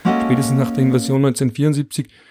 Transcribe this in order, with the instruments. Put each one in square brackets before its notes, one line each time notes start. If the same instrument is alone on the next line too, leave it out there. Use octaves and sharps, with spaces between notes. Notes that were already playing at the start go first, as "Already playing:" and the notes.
[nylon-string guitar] G#3 A#3 C#4 F#4 A4 D#5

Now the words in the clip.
spätestens nach der Invasion 1974